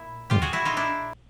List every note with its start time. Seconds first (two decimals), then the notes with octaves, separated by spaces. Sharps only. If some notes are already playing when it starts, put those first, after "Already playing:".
Already playing: A#2 E4
0.30 F4 G4
0.42 F#4 G#4
0.53 E4 F#4
0.65 D#4 F4
0.77 D4 E4